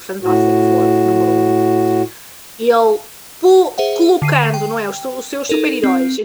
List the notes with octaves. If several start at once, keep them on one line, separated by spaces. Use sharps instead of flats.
A2 F#4
G#4 C5 E5 F#5
D3 C7 D#7
G5
D#4 A4 A#4
C4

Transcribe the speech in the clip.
Fantastic Four número 1, ele colocando não é, os, os seus super-heróis em